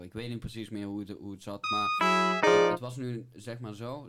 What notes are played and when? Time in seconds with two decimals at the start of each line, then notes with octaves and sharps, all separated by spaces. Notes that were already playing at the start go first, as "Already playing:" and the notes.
1.64 D#6
2.01 F#3 E4 G#4 E5
2.43 F3 D4 D#4 G#4 D5